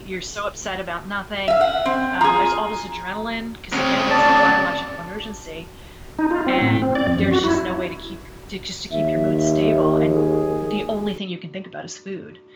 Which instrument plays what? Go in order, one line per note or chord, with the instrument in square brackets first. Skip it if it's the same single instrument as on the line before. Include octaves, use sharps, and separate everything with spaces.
[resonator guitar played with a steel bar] E5 F5
F#5
C4
[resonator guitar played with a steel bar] F4 G#4 [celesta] A#5
[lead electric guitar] D2 C#3 [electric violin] C4
[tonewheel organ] D5 [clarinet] A5
[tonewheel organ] D#4
F4
C4
A2
C4
D5
F2
F#2
F#4
E4
[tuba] D#2 [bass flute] E5
[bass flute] G#4